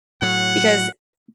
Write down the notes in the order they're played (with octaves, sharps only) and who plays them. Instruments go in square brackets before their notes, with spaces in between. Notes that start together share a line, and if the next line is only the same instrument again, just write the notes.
[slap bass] A2 F#3 [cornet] F#5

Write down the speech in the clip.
because